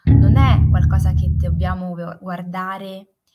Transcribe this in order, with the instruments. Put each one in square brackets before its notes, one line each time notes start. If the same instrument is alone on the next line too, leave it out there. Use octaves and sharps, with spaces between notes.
[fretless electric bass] E1 D2 A2 C#4